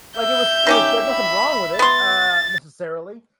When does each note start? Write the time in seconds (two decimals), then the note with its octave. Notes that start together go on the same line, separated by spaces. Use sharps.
0.18 E5 G6
0.67 D#3 C#4 G4
1.11 B5
1.79 B3 C6 A6